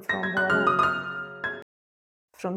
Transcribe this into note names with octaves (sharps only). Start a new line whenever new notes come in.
A#6
G#6
F#6
C#3 F#3 F6
D#6
D#6
F6
G#6